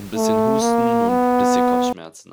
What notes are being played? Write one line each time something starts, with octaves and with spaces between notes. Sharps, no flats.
A3
A#3
B3